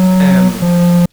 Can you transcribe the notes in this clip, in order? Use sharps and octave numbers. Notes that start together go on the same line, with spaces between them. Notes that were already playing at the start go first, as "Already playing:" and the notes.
Already playing: F#3
F3